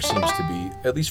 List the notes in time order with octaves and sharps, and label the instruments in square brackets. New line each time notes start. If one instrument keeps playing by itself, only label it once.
[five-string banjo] D4
A4
D5
E4
G4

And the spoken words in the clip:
seems to be, at least